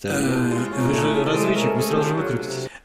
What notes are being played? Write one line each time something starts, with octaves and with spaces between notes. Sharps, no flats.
B3 E4
G4
D4
F4
G#3 F4
F4
C#4
D#4
A3 D#4
E4
C3 A4
D5
G#3 D#5
E5
C#4 A#4
A4
A3 G#4
G4
D4
F4
F#3 F#4
C3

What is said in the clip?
Да? Э, вы же разведчик, вы сразу же выкрутитесь.